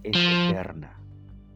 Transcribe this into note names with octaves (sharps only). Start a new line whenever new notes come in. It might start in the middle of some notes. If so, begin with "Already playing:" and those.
F3